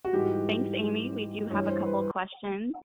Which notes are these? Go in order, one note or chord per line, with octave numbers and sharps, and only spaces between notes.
F#4
G#2 E3 G3 G4
G2 E3 G3 C#5
C5
B4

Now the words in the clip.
Thanks amy. We do have a couple questions.